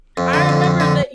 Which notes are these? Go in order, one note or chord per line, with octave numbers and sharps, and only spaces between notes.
F2
D3
F2
F2
D3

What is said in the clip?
I remember that.